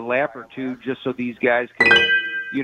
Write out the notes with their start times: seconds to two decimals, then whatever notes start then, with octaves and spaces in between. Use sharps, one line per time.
1.81 B6
1.86 D#7
1.91 G6
1.96 F#7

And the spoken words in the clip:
lap or two just so these guys can, you